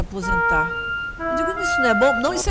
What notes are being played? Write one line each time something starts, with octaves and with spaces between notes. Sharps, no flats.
A#4
F6
E4
F5
B2